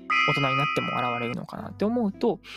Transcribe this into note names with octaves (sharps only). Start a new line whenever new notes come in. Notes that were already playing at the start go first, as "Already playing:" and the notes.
D#6 E6 B6 C7 D7 D#7